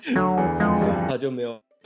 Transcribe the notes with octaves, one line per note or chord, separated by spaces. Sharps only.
D2 D3 F#3
E2 E3
F2 F3 G#3
G2 G3